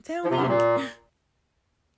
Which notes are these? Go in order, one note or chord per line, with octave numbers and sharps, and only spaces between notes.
F3
C3
F#2
C3
A#2